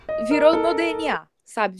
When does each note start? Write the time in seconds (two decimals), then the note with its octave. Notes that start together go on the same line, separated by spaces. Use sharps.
0.09 D#5
0.31 A#4
0.53 A4